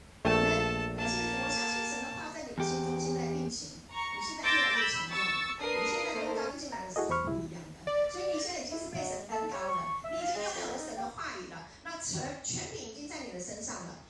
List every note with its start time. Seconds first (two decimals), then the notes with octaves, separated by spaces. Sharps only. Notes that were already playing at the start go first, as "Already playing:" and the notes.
0.25 A#1 A3 A4 G5 A5
0.98 A#3 A5
2.58 E2 G4
3.90 A#5 C#6
4.44 C6 D6 E6 G6 A6 A#6
4.75 B5 E6 G6
5.10 C#6 E6 A6
5.61 D4 A#4 B4 D#6 C7
6.13 A3 A#3 C5
6.72 A#5
6.96 E4 F#4 G#4 A4 D#5
7.09 E2 C5 B5 C#6 F6
7.27 C2 E4
7.87 D5
8.71 E4
8.94 F#3
9.31 A4
9.51 C#5
9.68 C#6
10.04 E5
10.20 F5
10.35 G#3
10.55 F2
10.77 D#4
10.97 G4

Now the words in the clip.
阿门！感谢主，我相信神的话在你的心中现在运行。你现在越来越强壮了，你现在跟刚刚进来的时候是不一样的，所以你现在已经是被神恩高了，你已经拥有了神的话语了，那权权柄已经在你的身上了。